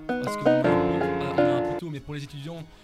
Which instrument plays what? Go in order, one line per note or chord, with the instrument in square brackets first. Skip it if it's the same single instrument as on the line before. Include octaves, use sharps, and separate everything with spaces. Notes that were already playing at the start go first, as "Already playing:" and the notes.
Already playing: [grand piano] D#3
[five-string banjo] B3
G#3
B3 D#4
[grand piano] F#2 D3 F3 [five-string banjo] D4 F4
[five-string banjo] F4 G#4
D4 F4